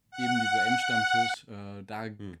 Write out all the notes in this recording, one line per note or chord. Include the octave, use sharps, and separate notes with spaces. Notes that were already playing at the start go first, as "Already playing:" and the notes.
F#5